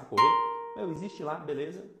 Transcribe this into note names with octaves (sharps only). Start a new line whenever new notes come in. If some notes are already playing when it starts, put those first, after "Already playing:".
A#4 C6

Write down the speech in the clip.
a correr. Meu, existe lá, beleza,